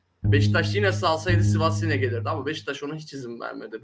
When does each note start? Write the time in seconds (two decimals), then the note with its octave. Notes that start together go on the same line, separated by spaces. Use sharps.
0.24 G#2
1.29 G#2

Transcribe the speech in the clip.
Beşiktaş yine salsaydı Sivas yine gelirdi ama Beşiktaş ona hiç izin vermedi.